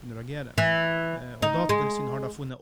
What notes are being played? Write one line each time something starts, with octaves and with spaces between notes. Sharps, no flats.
E3
D#4
G#3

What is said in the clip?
begynner å reagere. Eh, og Datatilsynet har da funnet